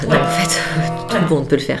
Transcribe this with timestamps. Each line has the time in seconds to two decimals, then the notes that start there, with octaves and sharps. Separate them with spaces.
0.10 E3 B3 D4 F4 G#4
0.43 A#2 G3 C4
0.76 B2 F#3 A#3
1.09 F3 F#3 B3 E4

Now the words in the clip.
en fait, tout le monde peut le faire.